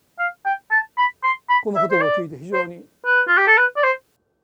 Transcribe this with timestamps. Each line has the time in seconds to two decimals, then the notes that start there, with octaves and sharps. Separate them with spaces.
0.19 F5
0.45 G5
0.71 A5
0.98 B5
1.24 C6
1.50 B5
1.76 E5
1.91 C5
2.01 D5
2.53 C5
3.05 B4
3.28 F4
3.37 G4
3.47 A4
3.58 B4
3.76 D5
3.84 C5